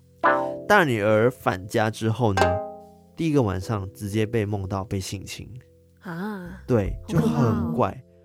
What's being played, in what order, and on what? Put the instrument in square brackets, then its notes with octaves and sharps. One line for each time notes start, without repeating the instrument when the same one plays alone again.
[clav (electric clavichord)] C3 D4 E4
[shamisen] G#3 C4
[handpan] D#3 A#3